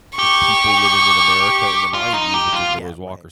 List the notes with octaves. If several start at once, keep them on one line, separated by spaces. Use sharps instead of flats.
G4 C#6
F4
D#4
G4
F4